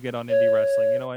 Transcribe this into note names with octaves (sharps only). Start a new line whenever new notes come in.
C#5